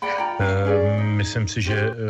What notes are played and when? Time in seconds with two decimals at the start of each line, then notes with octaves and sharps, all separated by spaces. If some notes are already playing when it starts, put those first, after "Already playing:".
0.02 D5 F#5 G5 B5
0.18 F4 G5 A#5
0.41 C#4 F5
0.65 C#4 G#4 D5
0.98 D#4
1.65 C#4 G4 C5 G5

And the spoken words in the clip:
Uh, myslím si, že